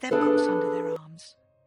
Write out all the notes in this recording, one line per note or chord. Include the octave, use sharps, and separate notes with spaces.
D4 G#4 A4 B4